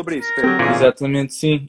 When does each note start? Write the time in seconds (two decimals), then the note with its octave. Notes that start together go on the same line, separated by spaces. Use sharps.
0.21 A#4
0.44 D3 F#3 C4 G4
0.59 A#2 D3 E3 G#4 C#5 F5